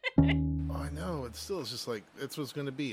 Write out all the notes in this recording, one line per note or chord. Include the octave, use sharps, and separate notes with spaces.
D#2 D#3 C#4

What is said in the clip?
I know. It's still it's just like that's what's going to be.